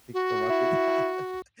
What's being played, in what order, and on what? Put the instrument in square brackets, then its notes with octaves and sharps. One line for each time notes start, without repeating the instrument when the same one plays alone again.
[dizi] F#4
[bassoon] E4